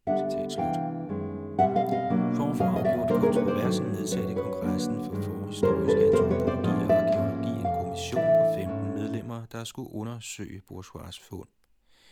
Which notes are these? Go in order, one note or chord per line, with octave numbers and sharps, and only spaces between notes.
D3 G3 B3 D4 E5 F#5
C3 E3 G#3 B3 D4 F5 G5
F#2 D#3 G#3
B2 G3 C4 E5 F#5
D#5 F5
D#5 F5
B2 F#3 A#3 D4
E2 B2 F#3 D#5 F5
D#5
D5 E5
C3 D#3 G3 A#3 D4 A#4 C5
G#4 A#4
B4 C#5
C5 D5
G#2 D#3 F#3 A3 D4
F#2 C#3 F#3 B4 C#5
B4 C#5
D3 F#3 A#3 D4
G2 D#3 G#3
F2 C#3 E3 G3 A#4 C5
A4 B4
F2 C3 F3 G#3 B3 A#4 C5
B4 C#5
C5 D5
A2 F3 G#3 B3 D4 C#5 D#5
D5 E5
G#2 F3 A#3 C#4
F2 C3 F5
A2 E3 A3 D4 D5 E5
G#2 E3 A3 C#4